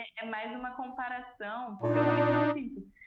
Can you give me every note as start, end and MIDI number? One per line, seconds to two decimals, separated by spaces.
1.82 2.53 46
1.82 2.51 62
1.82 2.51 63